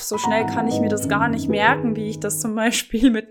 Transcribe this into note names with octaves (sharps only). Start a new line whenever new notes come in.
B5
G#1 F#5 A#5
G#2 E3 F#5 A#5
G#1 F#5 A#5
G#2 E3 B4 D#5
G#1
F#2 D#3
G#1
F#2 D#3
G#1 G#4 B4
D#3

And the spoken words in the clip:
So schnell kann ich mir das gar nicht merken, wie ich das zum Beispiel mit